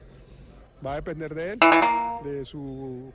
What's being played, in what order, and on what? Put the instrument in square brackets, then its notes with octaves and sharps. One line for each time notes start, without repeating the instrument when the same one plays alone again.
[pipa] E3
E3
A#3